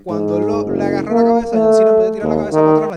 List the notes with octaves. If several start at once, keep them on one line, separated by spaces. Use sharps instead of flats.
G#2
F#1
A#3
A3
D#2
D#3